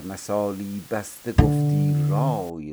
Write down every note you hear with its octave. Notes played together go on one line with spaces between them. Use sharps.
D3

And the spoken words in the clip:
مثالی بسته گفتی رای